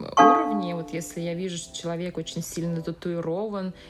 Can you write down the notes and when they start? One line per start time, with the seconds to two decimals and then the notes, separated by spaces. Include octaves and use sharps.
0.17 D4 A4 F5 A5 C#6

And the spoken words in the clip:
уровне, вот если я вижу, что человек очень сильно татуирован,